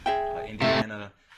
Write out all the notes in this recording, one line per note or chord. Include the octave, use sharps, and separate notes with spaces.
G#4 E5 G5
C3 A3 E5